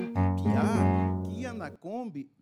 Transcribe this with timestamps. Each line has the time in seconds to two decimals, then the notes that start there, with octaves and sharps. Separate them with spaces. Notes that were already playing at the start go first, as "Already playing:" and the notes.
Already playing: A#3
0.16 F#2
0.45 G#2 G#3
0.54 A#3
0.63 G#3
0.75 F#2 F#3